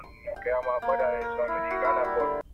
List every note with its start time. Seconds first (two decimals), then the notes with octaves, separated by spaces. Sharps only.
0.04 C6
0.36 G5
0.63 G5
0.82 A#3
0.99 C#5
1.21 A#4
1.48 E4
1.70 F#4
1.85 E4
2.04 G3
2.20 D3